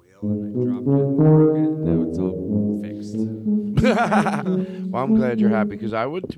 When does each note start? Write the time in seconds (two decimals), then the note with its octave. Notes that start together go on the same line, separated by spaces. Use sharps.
0.23 G#2
0.55 B2
0.87 C#3
1.19 D#3
1.84 E2
2.17 F#2
2.48 G#2
3.13 A2
3.46 G#3
3.79 A3
4.11 G#3
4.44 F#3
5.08 A3
5.40 G#3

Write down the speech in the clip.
wheel, and I dropped it and broke it, and now it's all fixed. well, I'm glad you're happy because I would.